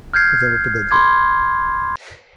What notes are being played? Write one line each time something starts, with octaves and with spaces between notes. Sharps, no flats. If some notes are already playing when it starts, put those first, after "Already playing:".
F6 G6 G#6 C7
B5 C6 D6 G#6